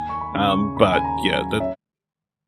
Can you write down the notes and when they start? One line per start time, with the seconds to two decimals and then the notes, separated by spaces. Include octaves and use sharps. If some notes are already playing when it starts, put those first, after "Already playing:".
Already playing: D#2 G#5
0.09 C#6
0.21 B5
0.35 C#3
0.48 C#6
0.76 D#2 B5
0.92 G#5
1.04 A#5
1.18 F#3
1.32 G#5
1.60 C#4 E5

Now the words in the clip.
Um, but yeah, that